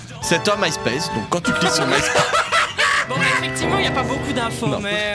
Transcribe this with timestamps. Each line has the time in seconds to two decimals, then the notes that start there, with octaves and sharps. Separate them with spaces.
0.22 G3 A3 A5
1.45 D#4 B4 E5 F6
3.04 C3 E5
3.62 D#2 B2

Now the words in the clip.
c'est un MySpace. Donc quand tu cliques sur MySpace. Bon, effectivement, il n'y a pas beaucoup d'infos, Non. mais.